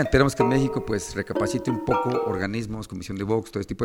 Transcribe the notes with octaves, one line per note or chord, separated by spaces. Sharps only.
E5
G4 A4 F#5 A#5
D#4 F4 C#5
D#4 E4
B4 G5 G#5 A#5 D6
G#4 A#4 G5